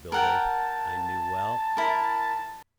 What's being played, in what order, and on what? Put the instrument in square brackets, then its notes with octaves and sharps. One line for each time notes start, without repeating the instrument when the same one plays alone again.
[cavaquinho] A#4 F#5 G5 [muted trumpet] A5
[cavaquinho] E4 A#4